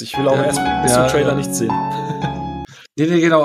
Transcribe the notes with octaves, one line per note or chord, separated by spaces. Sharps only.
C#3 F#3 C#4 G#4 G#5
F#5
C#2 B2 A3 G#5
C#3 F#3 C#4
C#3 F#3 A3 A5
D2 C#3 F3 G#5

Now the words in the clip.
Ich will auch der, erst bis zum Trailer nichts sehen. Nee, nee, genau.